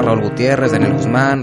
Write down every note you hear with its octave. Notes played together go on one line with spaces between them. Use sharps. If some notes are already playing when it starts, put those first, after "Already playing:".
Already playing: C3 D#3
D#3
C#3
C3